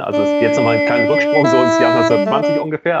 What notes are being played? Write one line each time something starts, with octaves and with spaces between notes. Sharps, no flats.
D4
E4
D4
A3
D4